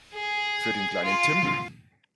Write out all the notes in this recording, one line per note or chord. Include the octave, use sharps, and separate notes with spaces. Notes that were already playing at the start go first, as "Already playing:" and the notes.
G#4
F4